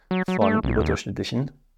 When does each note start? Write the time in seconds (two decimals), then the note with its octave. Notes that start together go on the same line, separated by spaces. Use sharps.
0.11 F#3
0.28 F#3
0.41 A3
0.63 B1
0.80 D#2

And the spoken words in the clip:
von überdurchschnittlichen